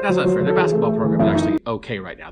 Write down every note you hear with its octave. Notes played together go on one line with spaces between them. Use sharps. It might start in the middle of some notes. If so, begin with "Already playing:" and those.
Already playing: C5
F#3
F#3
F#3
A4
E3 G#4
A3
A3
E3
F#2 E4
D#4